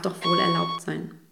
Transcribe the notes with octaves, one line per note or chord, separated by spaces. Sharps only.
C#6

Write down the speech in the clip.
doch wohl erlaubt sein.